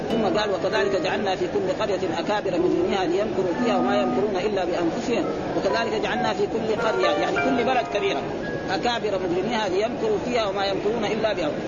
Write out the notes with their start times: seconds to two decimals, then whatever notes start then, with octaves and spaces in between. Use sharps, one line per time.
0.10 A#1 A#2 A3 F5 B5
0.34 D6 G#6
0.73 G4 D5 D#5
2.59 F#4
3.54 B3
5.23 D4 F#4 A#4 E6
5.69 C5 B5
6.15 F#5
6.76 A#3 F#4 A#4 B4 F6
7.03 D3 D4 A#4 D5 F#5 G5
7.36 A#3 E4 G#4 F5 F6 G6 D7
8.43 G#6